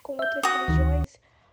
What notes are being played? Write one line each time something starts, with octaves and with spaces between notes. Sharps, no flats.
E5 G6
F#4 D#6
D2 D#3